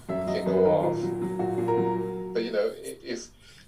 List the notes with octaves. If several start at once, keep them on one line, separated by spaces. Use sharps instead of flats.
F#2 E5
F#3 D#5
F#2 B4
B4
D#3 A#4
A#2
F#3
F#3
A#2 F#4
A#2
A#4
F#3